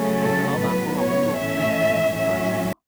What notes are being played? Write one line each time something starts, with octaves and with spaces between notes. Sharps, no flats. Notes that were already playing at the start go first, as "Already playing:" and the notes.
Already playing: C#3 F#3 A3 C#4
A4
A2 F#3 B3 B4
C#5
A2 E3 A3 C#4 E5
A2 F#3 C#4 E5